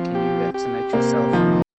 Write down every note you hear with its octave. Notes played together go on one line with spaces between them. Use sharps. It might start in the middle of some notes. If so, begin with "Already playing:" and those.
Already playing: F3 C4
G4
G4
C3 A#3
D#3 F3